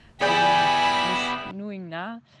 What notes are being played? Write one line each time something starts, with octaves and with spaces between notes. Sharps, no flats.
B3 E4 G4 G#4 D5 G#5 B5 G6